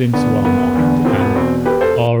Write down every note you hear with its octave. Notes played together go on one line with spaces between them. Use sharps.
E2 D3 B3
F#1 B3
E2 D3
E1 C4
B3
E2 B2 C4
E1 G4 B4
A4 C5